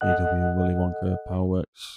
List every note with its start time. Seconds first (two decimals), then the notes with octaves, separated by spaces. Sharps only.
0.01 A4 D#5 F#5 F#6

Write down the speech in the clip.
VW, Willy Wonka, PowerWorks.